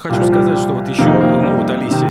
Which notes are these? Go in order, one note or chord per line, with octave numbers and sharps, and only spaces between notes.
C2 A#2 G3
F3
G3
G3
F1 F2 C3 D#3 A#3
D#4
C4
A#3
G3
C3 D#3